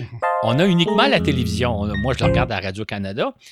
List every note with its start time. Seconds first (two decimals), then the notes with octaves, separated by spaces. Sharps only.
0.22 C5 D#5 F5 A5 C6
0.86 G#3 A3 G#4 A#5
1.16 F2 G#3
1.90 D2 A#6
2.21 A1 D2 C#3 F3 C5 C6